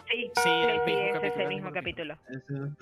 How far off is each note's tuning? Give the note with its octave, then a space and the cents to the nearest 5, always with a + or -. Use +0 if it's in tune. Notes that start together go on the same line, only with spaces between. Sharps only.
A#4 +35 F#5 -10